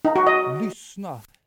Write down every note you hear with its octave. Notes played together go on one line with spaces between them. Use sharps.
D#4
F#4
D#5